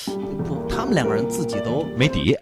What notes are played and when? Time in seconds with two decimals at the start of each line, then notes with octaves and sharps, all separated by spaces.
0.07 G3
0.23 G3
0.39 E2
0.55 A#3
0.72 C2
0.88 G3
1.04 G3 A#4
1.20 A#2
1.37 A#2
1.53 A#3 D5
1.69 E2
1.86 G3
2.02 C3 C5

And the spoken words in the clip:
呃不，他们两个人自己都没底？